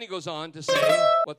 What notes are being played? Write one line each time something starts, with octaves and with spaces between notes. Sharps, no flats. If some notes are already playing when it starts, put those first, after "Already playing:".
C5
C#5
D#5
E5